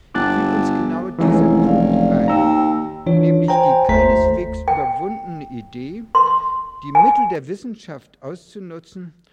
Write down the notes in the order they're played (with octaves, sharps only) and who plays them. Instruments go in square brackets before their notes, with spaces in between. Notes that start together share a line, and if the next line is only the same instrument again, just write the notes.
[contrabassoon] G1 [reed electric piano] D6 F#6 A6
[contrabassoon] F1 [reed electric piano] E3 G#3 C#4 [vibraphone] E4 A#5
[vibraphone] D5 F5
[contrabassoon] D#2 [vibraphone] G5 [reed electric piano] A#5 E6
[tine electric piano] E3 D4 F4 C#5
C5 G5 G#5 A#5
G1 D#2 A3 C5 A#5 B6
[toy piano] G5
C6
G#5